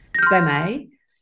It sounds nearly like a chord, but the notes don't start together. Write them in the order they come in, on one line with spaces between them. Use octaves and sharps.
A#6 G6 F6 C6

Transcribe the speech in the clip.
bij mij.